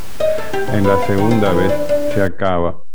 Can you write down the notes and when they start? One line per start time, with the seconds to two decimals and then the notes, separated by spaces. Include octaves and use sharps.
0.20 D#5
0.38 A4
0.53 G4
0.67 C3
0.84 B3
1.02 F5
1.18 D#3
1.31 C4
1.46 E3
1.69 D4
1.89 D4
2.11 D4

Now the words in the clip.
En la segunda vez se acaba.